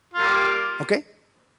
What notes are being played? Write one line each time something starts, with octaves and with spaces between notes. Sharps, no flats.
G3 A#3 F4